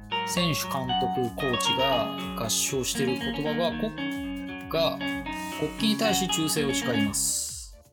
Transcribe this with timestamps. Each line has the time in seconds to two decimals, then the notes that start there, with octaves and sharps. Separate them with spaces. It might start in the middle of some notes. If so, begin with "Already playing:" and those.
Already playing: G#2
0.11 F#3 A#4
0.37 G#2 C#5
0.63 F#3
0.88 F#2 F#5
1.15 F#2
1.39 F#3 D#5
1.53 C#5
1.65 C#3 A#4
1.79 A#4
1.91 F#2 G#4
2.18 F#3
2.43 F#2
2.68 F#3
2.94 D#2 A#3
3.07 C#4
3.20 D#2 A#3
3.34 C#4
3.46 F#3 A#3
3.72 D#3
3.97 F#2 C#4
4.24 F#2
4.49 F#3
4.75 C#3
5.01 F#2 C#4
5.26 F#2 D#4
5.52 F#3
5.79 C#3
6.03 F#2 F#4
6.29 F#2 G#4
6.56 F#3 A#3
6.69 C#4
6.81 C#3 A#3
6.94 C#4
7.06 C#2